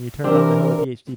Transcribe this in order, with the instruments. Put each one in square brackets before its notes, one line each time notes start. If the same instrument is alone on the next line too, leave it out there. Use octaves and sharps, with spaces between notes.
[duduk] E3 [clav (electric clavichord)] C4 G4 [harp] D4 [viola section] A#4